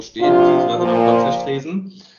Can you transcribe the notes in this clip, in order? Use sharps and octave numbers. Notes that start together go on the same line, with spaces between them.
C3 F3 D4 F4
A#2 F3